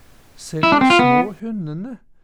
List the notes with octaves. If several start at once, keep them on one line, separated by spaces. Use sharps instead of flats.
E4
D4
C4
F4
B3